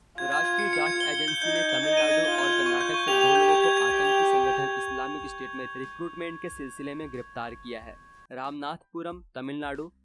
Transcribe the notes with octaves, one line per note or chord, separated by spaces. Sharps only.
F4 G#6
G#6
G#6
C#7
C#7
G#6
G7
G7
G6
D#4 G6
G6
G7
D#4 G#6
D#7
G#6
F4 G7
G#6
G#6
C#6
G6
C#6
G4 F7
F7
G6
G#6
G#6
G#6
G4 G#6
F7